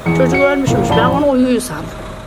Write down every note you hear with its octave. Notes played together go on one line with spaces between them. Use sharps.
E2 G#4 C#7
F#4 C#7
C#2 A2 A#3
A1 F2 D5 A5 B5 G7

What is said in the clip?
Çocuk ölmüşmüş. Ben onu uyuyor sandım.